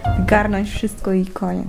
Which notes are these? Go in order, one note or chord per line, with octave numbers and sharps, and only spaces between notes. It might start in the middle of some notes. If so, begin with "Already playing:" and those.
G1 E2 G#2 F5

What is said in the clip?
wygarnąć wszystko i koniec.